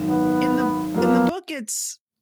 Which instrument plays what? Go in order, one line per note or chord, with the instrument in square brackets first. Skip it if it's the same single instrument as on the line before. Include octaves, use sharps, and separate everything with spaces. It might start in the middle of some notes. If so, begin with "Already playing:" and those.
Already playing: [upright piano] G#1 F#2 D#3
[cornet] B3
[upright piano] F#2 F3 B3 [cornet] A#3